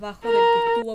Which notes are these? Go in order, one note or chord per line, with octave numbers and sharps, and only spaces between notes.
A#4 A#5